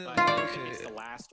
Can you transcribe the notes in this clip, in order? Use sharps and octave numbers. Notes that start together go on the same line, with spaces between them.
F4
D5
C#5